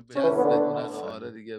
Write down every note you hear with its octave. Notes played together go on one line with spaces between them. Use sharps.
C#4
E3
D3
B3
D3